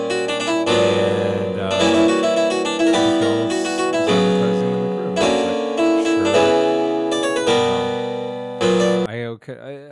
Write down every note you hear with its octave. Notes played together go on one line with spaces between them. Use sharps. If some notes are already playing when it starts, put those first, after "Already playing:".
Already playing: A#2 G3 C#4
F#4
D4
D4
E4
A#2 F#3 B3 D4
D4
E3 G3 A#3 C#4 E4
E4
F#4
E4
E4
F#4
D4
E4
A#4
E3 G3 B3 G4
A#4
F#4
F#4
F#4
E4
C#3 F#3 B3
E4
D3 A#3 C#4 F#4
E4
E4
D4
C#3 E3 B3 E4
D5
C#5
B4
B2 G3 B3 A#4
A#2 F#3 B3
D5